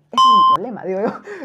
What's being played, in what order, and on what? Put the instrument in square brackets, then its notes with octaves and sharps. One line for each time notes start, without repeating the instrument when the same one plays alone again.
[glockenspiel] C6